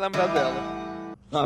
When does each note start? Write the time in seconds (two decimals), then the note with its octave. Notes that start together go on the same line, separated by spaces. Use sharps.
0.13 A2 E3 G3 D#5
0.36 F#5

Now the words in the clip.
lembrado dela. Ah,